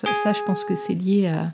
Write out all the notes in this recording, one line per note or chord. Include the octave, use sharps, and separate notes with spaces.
G#4 G#5